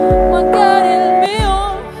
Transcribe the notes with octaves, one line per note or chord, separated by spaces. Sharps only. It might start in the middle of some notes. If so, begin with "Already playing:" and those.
Already playing: A#3 D#4 F#4 C#5 F#5
D#5
F#5
F#5
D#5
F#5